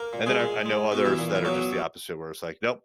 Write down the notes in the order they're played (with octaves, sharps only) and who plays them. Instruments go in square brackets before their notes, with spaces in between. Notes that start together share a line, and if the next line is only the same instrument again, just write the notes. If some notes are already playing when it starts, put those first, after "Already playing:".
Already playing: [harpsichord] A#3 A#4
A#2
G#3 G#4
G#3
G#3
B3 F#4
E3 E4
A#2
E4
F#3 B3 F#4